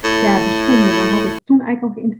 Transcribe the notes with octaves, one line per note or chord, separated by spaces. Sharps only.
A2